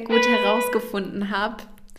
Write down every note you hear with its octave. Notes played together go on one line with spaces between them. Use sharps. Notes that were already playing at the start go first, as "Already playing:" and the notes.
B4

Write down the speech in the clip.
gut herausgefunden habe,